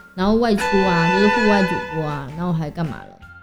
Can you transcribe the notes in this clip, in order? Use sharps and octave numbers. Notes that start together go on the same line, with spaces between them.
B4 A5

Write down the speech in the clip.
然后外出啊，就是户外主播啊，然后还干嘛了？